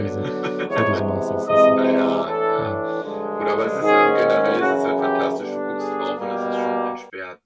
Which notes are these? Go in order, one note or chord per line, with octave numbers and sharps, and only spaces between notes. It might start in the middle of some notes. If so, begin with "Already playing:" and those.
Already playing: D3 F#3 B3 D4
C3 E3 G#3 B3 C#5
C3 E3 G#3 C4 D#5
A2 E3 A3 D4 A4
G2 D3 F3 G#3
G#4
G#2 D#3 G#3 C#4 G#4
F#2 C#3 E3 F#4
G4
D3 G3 B3 D4
G#4
B2 G3 A#3